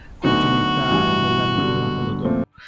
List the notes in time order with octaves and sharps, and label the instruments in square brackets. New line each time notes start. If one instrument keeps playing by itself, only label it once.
[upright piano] D2 D3 F#3 B3 D#4 [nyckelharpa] F#4
[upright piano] A1 G2 E3
G2 D3 F#3 B3
A#2 F3 A3 C4